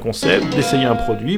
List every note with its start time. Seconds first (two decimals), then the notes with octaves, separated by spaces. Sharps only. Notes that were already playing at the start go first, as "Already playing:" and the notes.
0.23 C#4
0.32 D#4
0.42 F#3
0.52 B3
0.61 A#3